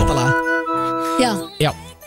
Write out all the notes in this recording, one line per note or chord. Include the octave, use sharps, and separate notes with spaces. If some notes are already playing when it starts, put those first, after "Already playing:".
Already playing: E4 B4
F#6
F#6
E4 B4 E6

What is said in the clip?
þetta lag? Já, Já